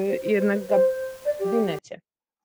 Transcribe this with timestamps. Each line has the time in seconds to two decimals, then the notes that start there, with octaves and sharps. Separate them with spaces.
0.08 C5
0.23 C5
0.38 C5
0.52 B4
0.67 C5
1.25 D5
1.39 G4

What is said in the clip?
jednak gabinecie.